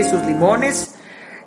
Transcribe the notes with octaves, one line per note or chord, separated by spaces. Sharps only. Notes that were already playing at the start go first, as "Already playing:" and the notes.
Already playing: G#2 F3 C#4 F5
A3
F3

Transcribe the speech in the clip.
y sus limones.